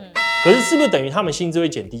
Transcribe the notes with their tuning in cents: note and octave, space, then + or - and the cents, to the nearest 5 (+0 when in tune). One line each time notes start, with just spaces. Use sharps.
E5 +25 A#5 +0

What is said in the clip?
嗯可是是不是等于他们薪资会减低？